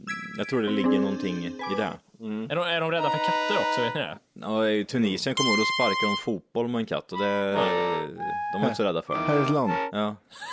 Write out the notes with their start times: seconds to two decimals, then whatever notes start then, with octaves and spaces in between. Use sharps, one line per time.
0.07 E6 G#6 B6 D7
0.67 C4
0.84 C4 D4 G#4
1.59 B4 G#5 D6
2.99 D#4 B4 A#5
5.37 C6
7.14 B5
7.55 A4 D5 A#5
8.19 G#5
9.10 D#3 E4 D6
9.67 C#4 A#4 A5